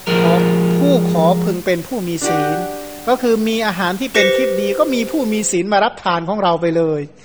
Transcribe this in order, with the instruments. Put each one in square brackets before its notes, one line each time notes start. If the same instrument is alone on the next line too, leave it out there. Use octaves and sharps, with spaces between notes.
[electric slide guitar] F3 G#3 A#4
[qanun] D4 F#4 G4
[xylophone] G4 B4 C5 A#6 B6 C#7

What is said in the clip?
ขอผู้ขอพึงเป็นผู้มีศีลก็คือมีอาหารที่เป็นทิพย์ดี ก็มีผู้มีศีลมารับทานของเราไปเลย